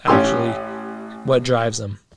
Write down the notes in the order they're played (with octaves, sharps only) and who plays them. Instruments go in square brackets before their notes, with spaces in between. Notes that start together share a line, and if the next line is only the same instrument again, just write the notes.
[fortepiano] A1 C#4 G4 C6 E6